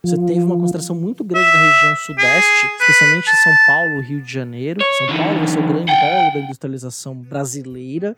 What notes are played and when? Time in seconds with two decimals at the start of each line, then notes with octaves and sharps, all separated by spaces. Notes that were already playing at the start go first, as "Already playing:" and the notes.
0.04 F3
1.35 E5
2.19 G#4
2.81 B4
3.28 A5
4.81 C#5
5.09 D3 E3
5.88 F#5 G5